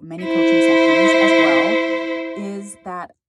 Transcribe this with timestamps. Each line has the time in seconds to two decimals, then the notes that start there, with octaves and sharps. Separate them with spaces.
0.22 E4 C5